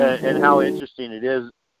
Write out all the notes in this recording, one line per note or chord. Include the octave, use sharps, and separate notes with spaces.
D3 D#3 G3 A3 F#4